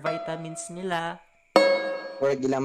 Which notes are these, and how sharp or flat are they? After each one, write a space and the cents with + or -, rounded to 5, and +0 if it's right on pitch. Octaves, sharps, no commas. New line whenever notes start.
E5 +45
C#5 -25